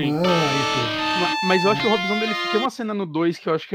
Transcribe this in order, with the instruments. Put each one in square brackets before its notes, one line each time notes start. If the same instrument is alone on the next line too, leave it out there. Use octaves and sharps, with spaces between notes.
[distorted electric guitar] D#4 D5 [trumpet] A4
[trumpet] A5
[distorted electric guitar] F4
[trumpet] D#5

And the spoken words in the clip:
irmã e tudo. Mas, mas eu é. acho que o Rob Zombie ele tem uma cena no 2 que eu acho que,